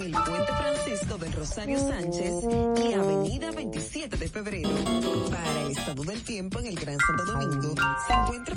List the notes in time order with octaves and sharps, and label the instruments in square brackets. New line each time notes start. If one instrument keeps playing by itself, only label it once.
[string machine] D5 [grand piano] A5 D#6 E6
[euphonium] C#4
F3
A#3
G3
A2
[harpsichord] C2 G2 D#3 G#3
A1 D#2 F3 A3 F5 C#6
C3 E3 F#3 G3 C#4
D2
G#3 A#3 G4 A4 C6
D5 F5 G5 G#5 A#5 B5
[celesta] D6 G6 [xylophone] F6 B6 C7
[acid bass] C#3
[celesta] A#5 D6 G6 [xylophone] F6 F7
[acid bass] G#1 [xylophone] F#5 C6